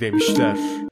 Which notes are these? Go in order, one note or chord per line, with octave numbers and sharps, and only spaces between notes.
D#4
A#4
G#3
D4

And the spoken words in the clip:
demişler.